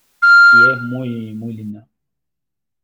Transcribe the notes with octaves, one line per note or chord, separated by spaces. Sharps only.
F6